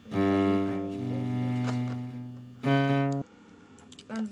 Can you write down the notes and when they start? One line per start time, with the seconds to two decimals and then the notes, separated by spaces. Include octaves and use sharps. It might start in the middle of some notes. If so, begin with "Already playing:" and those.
0.13 G2
0.96 B2
2.64 C#3